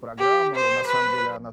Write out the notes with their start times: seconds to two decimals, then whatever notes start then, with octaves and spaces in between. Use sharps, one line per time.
0.18 G4
0.55 C5
0.87 B4